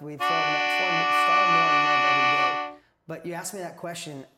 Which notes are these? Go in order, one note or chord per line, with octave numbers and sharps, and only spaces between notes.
D4 F#4 D6